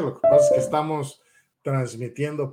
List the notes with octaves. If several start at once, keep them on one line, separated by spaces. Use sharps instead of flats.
E5
D5
C5